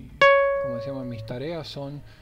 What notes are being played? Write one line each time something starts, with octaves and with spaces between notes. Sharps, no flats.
C#5